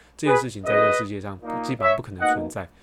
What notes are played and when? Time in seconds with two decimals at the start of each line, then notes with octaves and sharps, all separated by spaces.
0.26 G#4 B4
0.65 F#2 C#3 G#3 B4 D#5
1.42 A#2 A#3 D#4
1.81 C#5 E5
2.20 B2 A#3 D#4 D#5 F#5